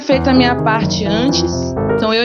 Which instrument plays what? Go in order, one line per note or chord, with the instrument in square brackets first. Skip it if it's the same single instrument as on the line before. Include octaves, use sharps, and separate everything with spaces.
[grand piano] E2
C3 G#4
D#3
F#1
E3
F2
C3
G#1 A4
A#4